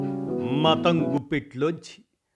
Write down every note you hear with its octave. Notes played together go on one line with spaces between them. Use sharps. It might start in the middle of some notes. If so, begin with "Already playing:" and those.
Already playing: C#3 G3 C#4 F#4
E3 B3 F#4
A2 E3 B3 E4
C#3 F#3 C#4 E4 B4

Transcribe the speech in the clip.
మతం గుప్పిట్లోంచి